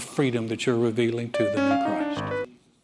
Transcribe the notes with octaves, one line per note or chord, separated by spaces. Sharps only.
D5
C#4
F5
D#4
D4
G#1
B4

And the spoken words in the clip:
freedom that you're revealing to them in Christ.